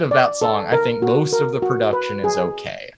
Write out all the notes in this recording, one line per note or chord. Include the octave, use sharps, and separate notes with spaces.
D5
A4
A#4
F#4
A#4
F#4
B4
G#4